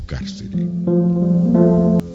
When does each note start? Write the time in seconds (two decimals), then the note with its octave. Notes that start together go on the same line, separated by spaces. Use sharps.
0.21 G3
0.54 F3 A3
0.88 F3
1.16 F3
1.22 G3
1.46 A#3
1.54 F3 A3